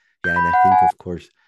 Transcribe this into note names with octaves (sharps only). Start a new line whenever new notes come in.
G6
B5
F#5
G#5